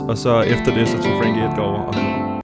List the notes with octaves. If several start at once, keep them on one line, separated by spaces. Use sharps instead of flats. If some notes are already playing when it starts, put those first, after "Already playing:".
Already playing: D2 C3 G3 D4
D3
D2
G3
F3 A3
G1 G3
G1 F3
G2 G3
F3 A3
D2
F3
F3
G2 A3 C4
G2